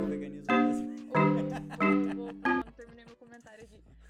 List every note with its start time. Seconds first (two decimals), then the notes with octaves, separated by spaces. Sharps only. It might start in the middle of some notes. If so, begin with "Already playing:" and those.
Already playing: G3 D4 F4 A4 C5
0.49 A#3 D4 G4 C5
1.15 D#3 G3 D4 G4
1.81 G3 D4 G4
2.45 C4 F4